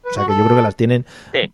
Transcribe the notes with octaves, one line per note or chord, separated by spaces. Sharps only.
B4
F#4
A4